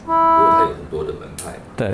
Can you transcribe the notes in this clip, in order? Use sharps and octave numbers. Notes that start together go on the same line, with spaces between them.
E4